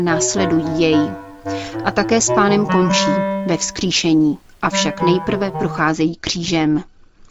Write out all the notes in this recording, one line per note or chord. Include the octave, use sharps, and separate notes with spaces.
B2
G2
F#2
G2
G2
A2
A2
B2
D#3
F#3
G3
G3
E3
C3
D#3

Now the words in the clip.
následují jej. A také s pánem končí ve vzkříšení, avšak nejprve procházejí křížem.